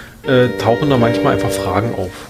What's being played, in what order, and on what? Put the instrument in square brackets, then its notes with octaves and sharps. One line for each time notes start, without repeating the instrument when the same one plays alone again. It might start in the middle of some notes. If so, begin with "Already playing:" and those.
[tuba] G2 [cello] A#4
[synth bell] D4 D5